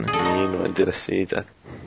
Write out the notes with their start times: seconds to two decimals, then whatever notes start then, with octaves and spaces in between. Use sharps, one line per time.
0.08 G#4
0.13 A4
0.19 F#4
0.25 D#4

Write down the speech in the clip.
Niin... niin, no en tiedä siitä.